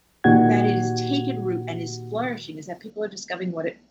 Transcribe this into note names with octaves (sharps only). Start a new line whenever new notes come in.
A#2 D#3 F#4 G4 F#5 G#6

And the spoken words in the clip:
that it is taken root and is flourishing is that people are discovering what it